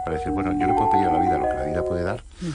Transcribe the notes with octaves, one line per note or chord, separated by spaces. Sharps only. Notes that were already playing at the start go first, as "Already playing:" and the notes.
Already playing: F#5
A#4
D4
D4
F#4 F#5
G5
A4 A5
G5
D#4 F#5
F#5
D#4
G5
F#4 F#5
C5 D#5
C5
F#4
C5